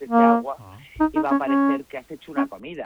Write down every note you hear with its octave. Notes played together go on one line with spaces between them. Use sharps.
A#3
D#4
D#4
C#4
C#4
C#4